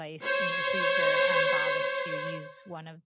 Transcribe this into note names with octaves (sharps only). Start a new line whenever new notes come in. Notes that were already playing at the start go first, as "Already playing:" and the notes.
C5 C#5